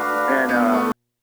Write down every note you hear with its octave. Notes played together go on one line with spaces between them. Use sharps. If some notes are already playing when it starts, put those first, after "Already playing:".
Already playing: A3 D4 F#4 B4 F5
B3 D4 F#4 B4 F5
A3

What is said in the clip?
And uh,